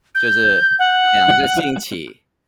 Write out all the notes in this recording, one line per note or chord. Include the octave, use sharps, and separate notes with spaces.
G6
F#5